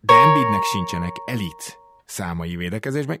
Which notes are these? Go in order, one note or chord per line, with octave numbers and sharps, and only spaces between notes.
A#4 C#5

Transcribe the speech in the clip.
De Embiidnek sincsenek elit számai védekezésben.